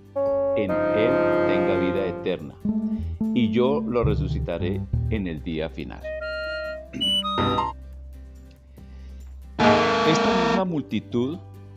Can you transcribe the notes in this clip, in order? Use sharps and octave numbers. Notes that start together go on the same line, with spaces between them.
C#4
G2 C#3 F3 D#4
G#3 A3
E2
A3
C#2 B2 D3 D#3
G2
D#2 A#2
D#5
D#5 F6
G3 F#7
D#6
A1 G2 B2
A5 A#5 C6
D#2 G#2 A#3 A4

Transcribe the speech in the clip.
en Él tenga vida eterna, y yo lo resucitaré en el día final. Esta misma multitud